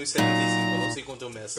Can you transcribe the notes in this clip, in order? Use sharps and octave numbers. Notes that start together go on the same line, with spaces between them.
A#2 F#3 D#4 A#5